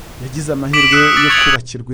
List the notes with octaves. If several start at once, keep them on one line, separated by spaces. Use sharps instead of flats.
D6 B6 D7 E7 F#7
D#6 E6 F#6 C#7 E7
D6 A6
C#6 G#6 C#7 D7 F7 F#7